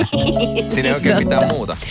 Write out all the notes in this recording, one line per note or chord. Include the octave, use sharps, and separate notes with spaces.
C#2 C#3 A3 C#5
E5
A2 F#3 B3
C#5
E5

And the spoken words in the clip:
siinä ei oikein mitään muuta.